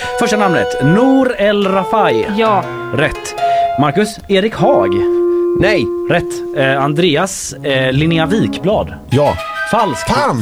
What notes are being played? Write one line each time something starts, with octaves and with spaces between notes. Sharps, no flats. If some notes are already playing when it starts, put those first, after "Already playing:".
B4 F#5
A4
B3
B2
F4
G#4
F5
F4 D5
C#3
C3
D2
C#4
G#3
B3
D2
G#5
E5
D#6
G6
B5
E5
B5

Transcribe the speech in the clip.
Första namnet, Nour El Rafai. Ja. Rätt. Marcus, Erik Haag. Nej. Rätt. Eh, Andreas, eh, Linnea Wikblad. Ja. Falskt. Fan!